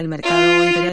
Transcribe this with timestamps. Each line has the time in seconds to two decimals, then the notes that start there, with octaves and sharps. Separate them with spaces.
0.23 F4